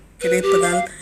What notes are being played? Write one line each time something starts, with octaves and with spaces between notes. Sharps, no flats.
B4
G4
F5